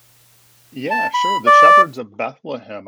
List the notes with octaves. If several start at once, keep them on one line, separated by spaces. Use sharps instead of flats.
A5
B5
D5